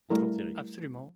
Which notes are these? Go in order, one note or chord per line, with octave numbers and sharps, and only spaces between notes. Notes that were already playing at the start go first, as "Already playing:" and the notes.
G3 A3 E4 A#4